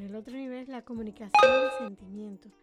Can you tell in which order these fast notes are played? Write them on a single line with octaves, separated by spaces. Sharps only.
G#5 D#6 C5